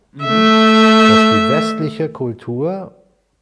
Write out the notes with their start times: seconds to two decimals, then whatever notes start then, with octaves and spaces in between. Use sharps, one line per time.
0.24 A3 E5